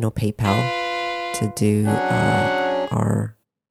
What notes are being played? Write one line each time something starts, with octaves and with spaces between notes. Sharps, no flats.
F4 B4
F#3 C#4 D4 G#4 F#5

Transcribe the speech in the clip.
know, PayPal to do uh, our